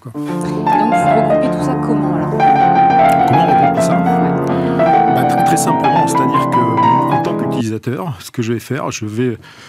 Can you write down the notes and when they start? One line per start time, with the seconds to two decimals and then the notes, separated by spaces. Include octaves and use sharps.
0.14 D3
0.28 F3
0.43 D2
0.57 A3
0.66 A5
0.72 D3 G#5
0.86 F3
0.92 F5
1.01 D2
1.06 F5
1.10 E5
1.15 A3
1.30 D3 D#5
1.45 F3
1.59 D2
1.73 A3
1.88 D3
2.03 F3
2.18 D2
2.32 A3
2.40 G5
2.46 C#3 F#5
2.56 G5
2.60 F3 F#5
2.75 F2 G5
2.90 A#3 G5
2.99 E5
3.04 C#3 F5
3.19 F3 F#5
3.33 F2 G#5
3.48 A#3 G5
3.62 C#3 F5
3.77 F3 E5
3.91 F2 F5
4.06 A#3 F#5
4.21 C#3
4.35 F3
4.50 F2
4.65 A#3
4.79 E3 E5
4.86 G5
4.93 A3 F#5
5.08 C3 F#5
5.23 D4 F#5
5.37 E3 G5
5.51 A3
5.66 C3 A#5
5.81 D4 G#5
5.96 E3 A5
6.10 A3 B5
6.25 C3
6.34 C6
6.39 D4
6.53 E3 B5
6.68 A3
6.77 B5
6.83 C3 A#5
6.97 D4
7.11 E3 G#5
7.26 G#3
7.41 C3